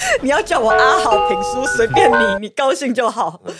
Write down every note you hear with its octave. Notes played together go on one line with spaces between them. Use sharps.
A4 E5 F#5 C#6 F#6
G4 B4 G#5 D#6 F7
F#6
A#4 G5 G#5
D5 A#5 C6 F#6 G6